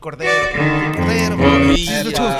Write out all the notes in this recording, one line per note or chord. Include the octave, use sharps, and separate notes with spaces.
F#4 D5
D3 D#3
F2
E2 C#3